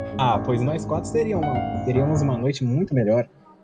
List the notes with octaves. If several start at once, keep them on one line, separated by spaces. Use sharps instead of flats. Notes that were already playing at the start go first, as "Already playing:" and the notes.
Already playing: A1 C#5
G#2
A1
D#3
G#2
A1
D#3
A1
F#5
A1 F5
A1
A1
A1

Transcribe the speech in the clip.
Ah, pois nós quatro teríamos uma, teríamos uma noite muito melhor.